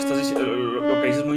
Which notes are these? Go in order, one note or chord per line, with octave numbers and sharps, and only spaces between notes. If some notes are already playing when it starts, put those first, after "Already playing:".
Already playing: C#4
D4